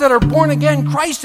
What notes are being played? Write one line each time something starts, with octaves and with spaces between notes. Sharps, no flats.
D3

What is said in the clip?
that are born again, Christ